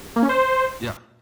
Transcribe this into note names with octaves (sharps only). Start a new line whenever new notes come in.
A#3
C#4
C5